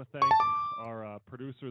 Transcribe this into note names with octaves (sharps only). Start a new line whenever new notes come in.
C#6
A5
D6